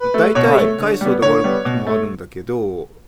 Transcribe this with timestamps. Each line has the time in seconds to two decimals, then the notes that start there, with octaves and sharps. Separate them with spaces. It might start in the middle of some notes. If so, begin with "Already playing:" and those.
Already playing: B4
0.14 A3
0.35 B2 C#5
0.57 A3
0.78 D3
1.01 G3 B3
1.22 D3 C#5
1.44 G3 B3
1.65 B2
1.87 A3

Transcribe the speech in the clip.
大は体い。1回層で終わることもあるんだけど、